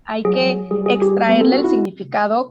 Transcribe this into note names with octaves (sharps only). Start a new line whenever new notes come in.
F#3 G#4
F#3
G3 G#4
G#4
G4
G3 G#4
B3
C4 A4
F#4
E4 F#4